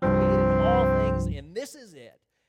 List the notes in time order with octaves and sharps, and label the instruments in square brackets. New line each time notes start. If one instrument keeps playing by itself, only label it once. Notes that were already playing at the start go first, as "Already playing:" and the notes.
[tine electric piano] C2 G2 F3 [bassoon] C4